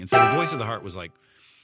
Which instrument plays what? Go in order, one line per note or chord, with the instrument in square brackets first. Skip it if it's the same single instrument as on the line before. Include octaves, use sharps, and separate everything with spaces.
[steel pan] G4 E5 G5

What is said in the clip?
And so the voice of the heart was like